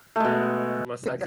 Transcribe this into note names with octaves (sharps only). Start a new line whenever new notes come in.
B2 G#3 A3